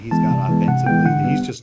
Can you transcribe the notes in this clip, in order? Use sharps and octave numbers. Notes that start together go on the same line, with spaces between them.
E3 G#3 B3 A5
C3
E3 G#3 B3
C3 F#5
E3 G#3 B3 G5
D3 F#5
G3 B3